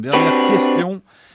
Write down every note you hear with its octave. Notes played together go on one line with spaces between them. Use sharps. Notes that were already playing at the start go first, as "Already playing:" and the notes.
C4 D4 F#4 G4 B4